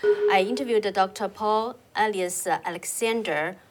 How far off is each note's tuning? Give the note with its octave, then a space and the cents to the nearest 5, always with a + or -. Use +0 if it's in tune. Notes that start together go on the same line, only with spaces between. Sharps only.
G#4 +10